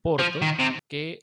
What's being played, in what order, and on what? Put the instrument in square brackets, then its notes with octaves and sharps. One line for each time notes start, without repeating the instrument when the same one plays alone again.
[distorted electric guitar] F3
D#3
C3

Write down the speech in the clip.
Porto, que